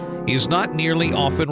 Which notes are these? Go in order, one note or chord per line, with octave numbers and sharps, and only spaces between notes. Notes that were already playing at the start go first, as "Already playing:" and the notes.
Already playing: C#3 E3 F3 G#3 B3
D#3 F#3 B3
F2 C3 F3 F#3